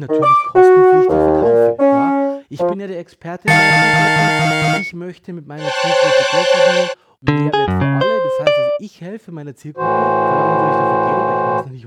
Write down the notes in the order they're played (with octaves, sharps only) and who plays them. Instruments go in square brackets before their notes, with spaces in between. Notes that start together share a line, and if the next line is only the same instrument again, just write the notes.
[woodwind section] D#3
D6
F#4
D#2
A#2
C#4
F3
[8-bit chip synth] D#3 F5 [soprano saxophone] A5 [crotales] C#7
[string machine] C5 C#5 G5 A5 F#6
[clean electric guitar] D3
G#4
F#2
C#3
C5
D5
[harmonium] A2 E3 F#4 C5